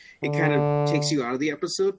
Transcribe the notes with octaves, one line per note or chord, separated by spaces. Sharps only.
D3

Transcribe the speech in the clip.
it kind of takes you out of the episode.